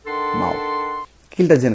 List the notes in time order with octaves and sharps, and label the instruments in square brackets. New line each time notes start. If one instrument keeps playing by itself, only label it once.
[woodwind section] D#3 D4 A4 F#5 C6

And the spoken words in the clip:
mal. O que ele está dizendo?